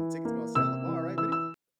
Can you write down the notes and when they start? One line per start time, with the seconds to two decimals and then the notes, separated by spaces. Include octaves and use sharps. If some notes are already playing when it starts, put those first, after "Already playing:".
Already playing: E3
0.25 A#3
0.55 C3 E6
0.86 E3
1.17 E3 E6
1.32 E6